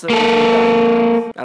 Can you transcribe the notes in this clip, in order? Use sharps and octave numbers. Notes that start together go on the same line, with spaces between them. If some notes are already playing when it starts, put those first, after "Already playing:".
A#3 A4